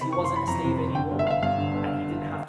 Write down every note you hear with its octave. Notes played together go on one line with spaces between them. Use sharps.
C3 B5
C#6
F#1
C6
E3 B5
F2 A#5
C3
F#1
D3 G5
G1
E5
G1 E5 F5
G2 F5
D3
G1